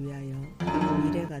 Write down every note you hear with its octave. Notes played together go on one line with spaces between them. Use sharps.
F2
F#2
D#3
F#2
D3